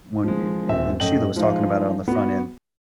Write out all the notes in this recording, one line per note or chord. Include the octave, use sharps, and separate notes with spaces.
F3 G#3
D#1 C4 E5
F#2 A3 D#5 G5 F#7
F3 G#3 D#4 F4
B3 F#4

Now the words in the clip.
when and Sheila was talking about it on the front end